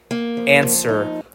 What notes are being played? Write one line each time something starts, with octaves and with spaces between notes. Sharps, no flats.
A#3
F3
F3
D#4